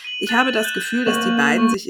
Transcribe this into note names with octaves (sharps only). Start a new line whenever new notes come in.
D#7 F#7
F#6 A6 F#7
F#6 G6 E7
A#3 C#6 F#7
C#6